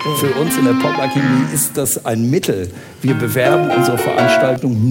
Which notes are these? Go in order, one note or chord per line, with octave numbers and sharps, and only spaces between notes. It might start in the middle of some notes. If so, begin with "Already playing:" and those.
C6
A#3
C4
F4
G#5
D#2
D#3
F4 D#5
A#2 A#3 F4 G5
F#4 A4 A#4
A#3 E4 F#4 C#5 E5 F#5